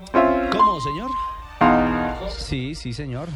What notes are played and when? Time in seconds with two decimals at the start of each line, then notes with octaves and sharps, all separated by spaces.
0.14 C4 C#4 F4 E5
0.59 C6
1.61 E2 B2 D#4 F5 C6